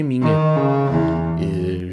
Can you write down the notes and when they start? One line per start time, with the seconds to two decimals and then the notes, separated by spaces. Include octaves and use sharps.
0.22 D#3
0.56 C#3
0.91 E2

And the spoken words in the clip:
a minha. Uh,